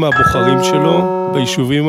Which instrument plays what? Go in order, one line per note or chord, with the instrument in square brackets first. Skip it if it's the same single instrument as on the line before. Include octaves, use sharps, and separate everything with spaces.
[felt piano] E6 G#6
[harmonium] F#3